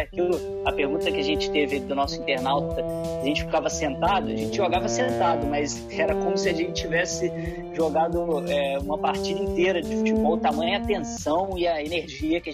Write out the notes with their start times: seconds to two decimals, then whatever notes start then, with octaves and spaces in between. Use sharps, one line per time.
0.14 G3
2.07 E3
2.56 E3
3.52 E3
4.00 A2
4.48 A#2
5.93 G3
6.42 E3
6.91 E3
7.38 F3
8.83 G3
9.80 A3
10.29 A#3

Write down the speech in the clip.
Aquilo, a pergunta que a gente teve do nosso internauta, a gente ficava sentado, a gente jogava sentado, mas era como se a gente tivesse jogado é, uma partida inteira de futebol, tamanha a tensão e a energia que a